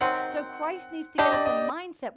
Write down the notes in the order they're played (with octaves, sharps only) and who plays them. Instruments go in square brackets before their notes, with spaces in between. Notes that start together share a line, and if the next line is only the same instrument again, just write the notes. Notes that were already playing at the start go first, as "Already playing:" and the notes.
[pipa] D#3 F#3 C4 [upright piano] F#5
[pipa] G3 D4 G4 [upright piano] D#5
[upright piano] D5
D#5